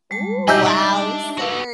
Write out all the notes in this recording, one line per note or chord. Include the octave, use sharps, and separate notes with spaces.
G3 G#3 A5
B2 D#4 G4 E5 G#5 C6 E6 G6
D4
F#4 A4 B4